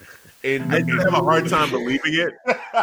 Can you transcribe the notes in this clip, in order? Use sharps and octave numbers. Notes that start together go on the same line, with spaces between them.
B2 E3 G3 A3 B3 C4
F4 F#4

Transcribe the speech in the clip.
and I have a hard time believing it.